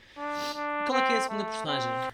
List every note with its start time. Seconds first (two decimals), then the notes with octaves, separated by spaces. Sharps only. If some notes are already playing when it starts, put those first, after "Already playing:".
0.17 D4
0.54 D4
0.91 C4
1.29 A3
1.67 C4